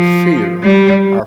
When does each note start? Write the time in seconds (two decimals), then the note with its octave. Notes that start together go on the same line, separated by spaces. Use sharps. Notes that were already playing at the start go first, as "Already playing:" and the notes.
Already playing: F3
0.63 G3